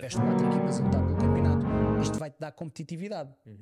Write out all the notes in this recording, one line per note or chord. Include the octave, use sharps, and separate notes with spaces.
B2 D3 F#3 G3 A#3 B3
F1 F2 C3 G3
F#1 F2 C#3 G#3 A#3
B1 A2 D#3 G#3 A3 C4